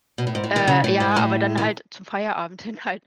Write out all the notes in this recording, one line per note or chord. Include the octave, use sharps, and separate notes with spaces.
B2
A2
G#2
A2
D#3
C#3
A2
G#2
A2
D#3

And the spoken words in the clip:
Äh, ja, aber dann halt zum Feierabend hin halt.